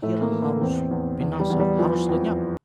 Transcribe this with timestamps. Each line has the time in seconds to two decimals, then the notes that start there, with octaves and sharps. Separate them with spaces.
0.02 A2 A3
0.22 A#3
0.31 E3
0.42 A#3
0.61 E2 C4
0.91 E2
1.20 E2
1.40 G3
1.50 E2
1.60 G3
1.79 E3 F3
2.09 F2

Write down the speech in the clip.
akhirnya harus binasa, harus lenyap,